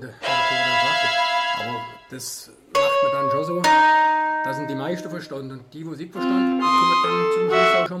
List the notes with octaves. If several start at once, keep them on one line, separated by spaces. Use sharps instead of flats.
E5 F5 B5 G#6
C#5
D#4
C4 F4
C6 D#6
A4
F#4 E5